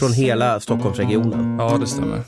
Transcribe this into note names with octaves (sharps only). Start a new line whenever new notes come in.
G#3
A#2
B2
B2
A#2
A#2
C#3
B2
C#3
D#3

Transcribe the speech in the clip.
Från hela Stockholmsregionen? Ja, det stämmer.